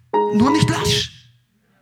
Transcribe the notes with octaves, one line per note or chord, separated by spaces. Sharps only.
G#3 A#5
G#2 B5
G#3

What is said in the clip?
nur nicht lasch.